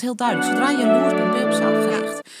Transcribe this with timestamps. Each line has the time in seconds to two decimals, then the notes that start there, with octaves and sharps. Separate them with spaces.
0.24 F#3 B3 D4 F#5
0.83 F#3 A3 D4 E5
1.12 D5
1.42 E3 A3 D4